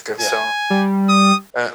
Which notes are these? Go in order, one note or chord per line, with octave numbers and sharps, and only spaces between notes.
G#5
G3
D#6